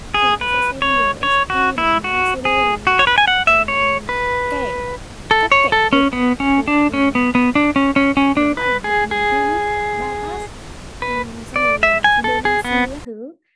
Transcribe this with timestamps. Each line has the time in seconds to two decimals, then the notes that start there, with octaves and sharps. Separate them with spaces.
0.14 G#4
0.41 B4
0.82 C#5
1.23 C#5
1.50 F#4
1.78 E4
2.04 F#4
2.45 G#4
2.87 F#4
2.99 C#5
3.07 B4
3.18 G#5
3.28 F#5
3.47 E5
3.68 C#5
4.09 B4
5.31 A4
5.52 C#5
5.72 A4
5.93 C#4
6.13 B3
6.40 C#4
6.68 D4
6.94 C#4
7.15 B3
7.35 B3
7.55 D4
7.76 C#4
7.96 C#4
8.17 C#4
8.37 D4
8.57 B4
8.84 G#4
9.11 G#4
11.02 B4
11.56 D5
11.83 E5
12.04 G#5
12.24 A4
12.45 G#4
12.65 B3